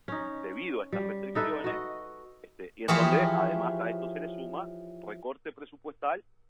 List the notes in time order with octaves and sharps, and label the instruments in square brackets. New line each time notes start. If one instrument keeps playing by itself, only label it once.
[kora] C#4 D#4
G3
D#4 A4 B4 E5
F#4 D#5
[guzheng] E3 F3 G4 G#4 C5 C#5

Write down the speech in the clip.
debido a estas restricciones este, y en donde además a esto se le suma recorte presupuestal